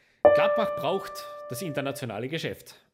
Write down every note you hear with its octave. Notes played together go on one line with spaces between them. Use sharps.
D5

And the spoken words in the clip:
Gladbach braucht das internationale Geschäft